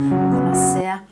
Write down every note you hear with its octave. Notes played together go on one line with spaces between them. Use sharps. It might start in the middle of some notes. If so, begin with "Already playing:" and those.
Already playing: C#3
F#3
B3
F#4